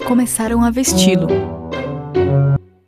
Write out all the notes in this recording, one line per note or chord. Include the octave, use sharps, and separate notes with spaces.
F#3
E2
D3
C#3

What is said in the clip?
começaram a vesti-lo.